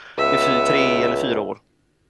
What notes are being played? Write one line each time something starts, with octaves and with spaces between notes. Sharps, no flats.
C#2 B3 E5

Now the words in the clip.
i fy, tre eller fyra år.